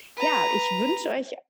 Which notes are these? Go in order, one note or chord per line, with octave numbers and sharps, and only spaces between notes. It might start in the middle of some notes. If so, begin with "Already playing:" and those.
B4 A#5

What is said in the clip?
ja, ich wünsche euch